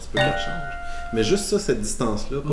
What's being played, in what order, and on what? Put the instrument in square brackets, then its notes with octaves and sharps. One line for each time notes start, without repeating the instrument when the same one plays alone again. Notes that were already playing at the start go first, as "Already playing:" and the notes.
[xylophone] D5 G5 F7 [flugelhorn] F5 [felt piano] F#6 A#6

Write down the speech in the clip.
se peut qu'elle change. Mais juste ça, cette distance-là, pas Mm.